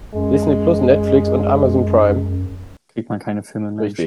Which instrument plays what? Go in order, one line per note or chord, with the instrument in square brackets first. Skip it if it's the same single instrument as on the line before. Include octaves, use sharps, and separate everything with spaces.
[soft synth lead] F#2 [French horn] G#3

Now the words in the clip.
Disney Plus, Netflix und Amazon Prime. Kriegt man keine Filme mehr Richtig.